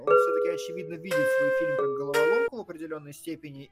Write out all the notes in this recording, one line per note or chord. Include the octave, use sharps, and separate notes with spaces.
G#4 B4
C5
G#4
A#4